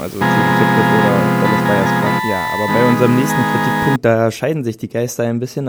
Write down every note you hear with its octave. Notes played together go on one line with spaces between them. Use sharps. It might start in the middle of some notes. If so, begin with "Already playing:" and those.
C3 F3 G#3 B3 G#5 A#5
A5 B5
G#5 A#5
A5
G#5 A#5
A#5
A5 B5
D#3 G#3 B3
G#5 A#5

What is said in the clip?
Also True Detective oder Dallas Buyers Club. Ja, aber bei unserem nächsten Kritikpunkt, da scheiden sich die Geister ein bisschen.